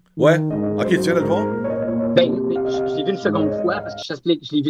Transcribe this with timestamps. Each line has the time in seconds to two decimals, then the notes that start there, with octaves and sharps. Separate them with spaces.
0.17 D#3
0.51 G#2 D#5
0.84 F#2 C5
1.12 C5
1.19 G#2 A#4
1.36 A#4
1.53 A#2
1.64 C#5
1.70 D#5
1.87 A#2 C#5
2.22 C3
2.56 F5
2.65 D#5
2.74 F5
3.23 G#2
3.34 C#5
3.40 D#5
3.58 D#5
3.75 F5